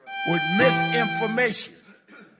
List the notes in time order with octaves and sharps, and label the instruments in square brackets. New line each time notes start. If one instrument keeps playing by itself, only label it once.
[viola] G5
[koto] E3 G4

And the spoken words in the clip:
with misinformation